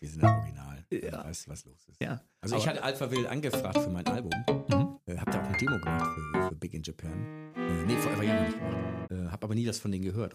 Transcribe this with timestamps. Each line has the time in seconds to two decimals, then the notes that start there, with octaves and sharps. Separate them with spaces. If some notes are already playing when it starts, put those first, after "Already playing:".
0.23 A2 E5 F5 C#6 A#6
3.16 C6
3.53 C3
3.75 D4
4.07 B3
4.32 G5
4.48 C#2
4.72 C#4
5.27 C2
5.54 C7
5.67 F6
5.86 E2
6.01 D6
6.34 F#2
7.03 D#3
7.55 F3 B3 G4
7.85 D#3 D4 G#4
8.25 A3 A#3 E4
8.59 F#2 A#2 E3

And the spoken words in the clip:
Wir sind das Original. Ja. Dann weißt was los ist. Ja. Also ich hatte Alphaville angefragt für mein Album. Mhm. Äh, hab da auch ein Demo gemacht für, für Big in Japan. Äh, nee, Forever Young habe ich gemacht. Äh, habe aber nie das von denen gehört.